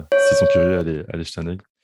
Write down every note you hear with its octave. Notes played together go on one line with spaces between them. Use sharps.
C#5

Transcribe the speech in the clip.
s'ils sont curieux, à aller, à aller jeter un œil.